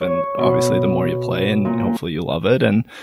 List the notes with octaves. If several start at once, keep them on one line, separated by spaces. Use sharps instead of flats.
C#5
B2
A#2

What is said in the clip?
And obviously the more you play and hopefully you love it and,